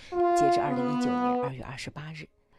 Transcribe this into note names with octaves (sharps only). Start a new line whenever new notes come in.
F4
B3